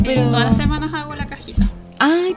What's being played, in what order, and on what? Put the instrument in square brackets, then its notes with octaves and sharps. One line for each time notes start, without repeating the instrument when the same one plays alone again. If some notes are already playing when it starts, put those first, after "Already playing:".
[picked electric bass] C3 A3 D4